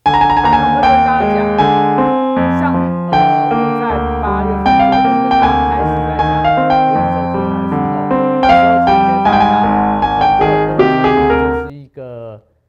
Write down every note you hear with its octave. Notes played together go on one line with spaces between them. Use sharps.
D3 G#5
A#5
G#5
A#5
G#5
D#2 A#5
G#5
D#2 G5
G#3
D3 G#5
C4
F2
F3
D3 G5
A#3
D2
G3
C3 G5
F5
G5
A#3
G5
D2 G#5
D#3
D#3 G#5
F5
C4
G5
F2
G3
D3
C4
G5
F2 F5
G3 G5
G#2 G#5
G5
G#5
G#1
G#1 G#5
G5
D#3 G#4
C3 G4
G#4
D2
A#4